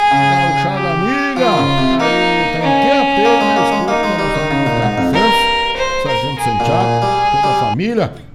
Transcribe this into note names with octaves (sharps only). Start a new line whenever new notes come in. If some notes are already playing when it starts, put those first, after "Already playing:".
Already playing: G#4
C#3
G4
F3 F4
D#3
C#3
C3
A#3 D#4
C#4
A#3
G#3
A#3
G#3
A#3 D#4
G#3
G3
D#3
C#3
A#2
G#2
F2
G2 A#4
C5
A#4
G#4
A#2
A#2
G3
G3